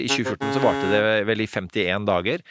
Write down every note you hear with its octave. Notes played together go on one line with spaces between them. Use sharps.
C#3
C3
C#3